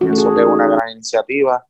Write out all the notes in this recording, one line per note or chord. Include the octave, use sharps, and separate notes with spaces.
E3 A3 C#4 F#4
A4
G#4
D#4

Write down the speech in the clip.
Pienso que es una gran iniciativa.